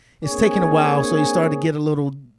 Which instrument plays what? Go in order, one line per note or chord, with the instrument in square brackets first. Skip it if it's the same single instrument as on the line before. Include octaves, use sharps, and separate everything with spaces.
[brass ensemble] A#3 C4 D4 G#4 C#5 G#5